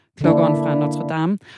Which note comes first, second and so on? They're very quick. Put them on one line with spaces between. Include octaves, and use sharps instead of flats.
D3 D4 E4 A#3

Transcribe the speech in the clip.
klokkeren fra Notre Dame.